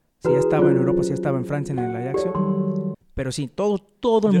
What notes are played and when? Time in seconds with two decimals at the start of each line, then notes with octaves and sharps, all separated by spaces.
0.25 E3 F#4 G#4 B4 A#5
0.59 F#3 C#4 F4 G4 C5 D5
1.74 F#4 F#5
2.14 G4 A4 C#5 D5
2.35 D#3 F#3 G3 C6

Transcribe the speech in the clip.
Si ya estaba en Europa, si ya estaba en Francia, en el Ajaxio. Pero sí, todo, todo el Ya.